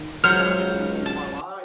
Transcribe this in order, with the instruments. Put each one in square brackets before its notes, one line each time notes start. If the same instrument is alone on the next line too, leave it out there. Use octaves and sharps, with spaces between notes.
[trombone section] C#2 [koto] F#3 C5 F#5 [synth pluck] F6
[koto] A5